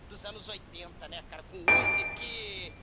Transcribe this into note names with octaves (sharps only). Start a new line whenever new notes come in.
D7